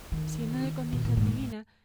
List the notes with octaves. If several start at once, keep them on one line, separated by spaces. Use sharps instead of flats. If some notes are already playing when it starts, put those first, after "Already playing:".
D#3
B2
A#2
G#2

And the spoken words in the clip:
siendo de condición divina,